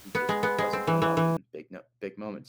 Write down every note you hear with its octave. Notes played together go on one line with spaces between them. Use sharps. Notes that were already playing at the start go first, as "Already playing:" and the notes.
B3
G#3
B3
G#3
C4
E3
E3
E3